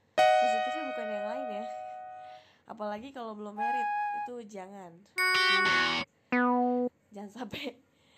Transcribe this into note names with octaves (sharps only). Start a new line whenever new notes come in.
D#5 F#5
G#5
F#4 C#7
G4
E2
B3